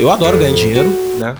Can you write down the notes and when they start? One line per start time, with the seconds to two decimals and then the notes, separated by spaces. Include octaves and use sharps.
0.24 F2
0.75 F#4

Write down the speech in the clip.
Eu adoro ganhar dinheiro, né?